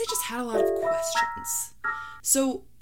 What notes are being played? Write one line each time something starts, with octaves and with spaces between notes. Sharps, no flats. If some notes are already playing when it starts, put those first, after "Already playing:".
B5 E6
F4 G4 A4 D5 E5 F5
E5 B5 E6
A#5 E6 F6 G#6 A#6 B6
A5 D6 E6 F6 G#6 A#6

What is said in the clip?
I just had a lot of questions. So,